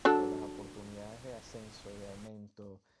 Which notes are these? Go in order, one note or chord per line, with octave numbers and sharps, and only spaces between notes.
F#3 D4 A4